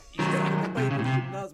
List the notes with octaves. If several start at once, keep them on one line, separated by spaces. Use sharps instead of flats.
D#3 F#3
C3
C#3
A2
C3